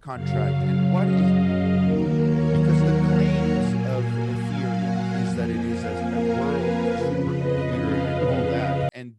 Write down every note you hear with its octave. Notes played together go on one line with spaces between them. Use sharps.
F#2 C#3 F#3 F5
F5
D#5
D#2 D#3 F#3 A#3 A#4
C#5
F#5
A#5
A#2 F#3 A#3 G#5
F5
F#5
F2 F3 A#3 G#5
F5
A#4
B4
F2 C#3 F3
D#5
F5